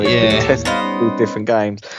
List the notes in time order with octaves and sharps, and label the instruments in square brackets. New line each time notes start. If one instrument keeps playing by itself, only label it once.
[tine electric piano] B1 F3 [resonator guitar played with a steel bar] C#5
[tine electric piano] D#2 A2 [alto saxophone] G4 [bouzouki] A4
[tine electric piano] G3 D#4 [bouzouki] B3 C5 D#5 [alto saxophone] F5
[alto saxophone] C#4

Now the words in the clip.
He's Yeah. been testing these different games,